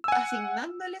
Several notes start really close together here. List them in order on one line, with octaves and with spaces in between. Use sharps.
E6 G#5 F#5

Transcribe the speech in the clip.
asignándole